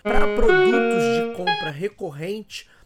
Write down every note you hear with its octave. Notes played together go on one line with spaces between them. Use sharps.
G#3
F#4
A#3
G#5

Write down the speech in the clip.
Para produtos de compra recorrente,